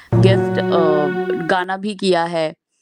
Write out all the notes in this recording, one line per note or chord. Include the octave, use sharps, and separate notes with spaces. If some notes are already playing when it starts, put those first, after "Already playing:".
A#2 F#3 F#4